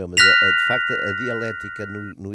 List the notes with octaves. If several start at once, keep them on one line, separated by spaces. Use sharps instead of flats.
F6 F#6 A#6 B6 F7